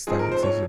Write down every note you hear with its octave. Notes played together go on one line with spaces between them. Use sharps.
G#2 F3 G#3 C4 G#4
A#4
C5
C#5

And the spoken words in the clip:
w stanie, w sensie